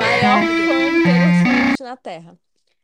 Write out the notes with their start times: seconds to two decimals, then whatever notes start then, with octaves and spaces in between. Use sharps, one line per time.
0.01 B4 C#5
0.23 G#3
0.41 E4
1.05 F3
1.45 B3 C#4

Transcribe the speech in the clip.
Maior fã de Taylor Swift na Terra.